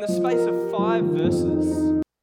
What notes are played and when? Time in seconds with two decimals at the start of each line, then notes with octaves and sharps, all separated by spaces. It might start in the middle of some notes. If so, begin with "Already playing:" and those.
Already playing: D#5
0.08 F3
0.31 A#4
0.55 G4
0.78 F3
1.01 D#3
1.24 F2
1.48 D#4
1.71 D#4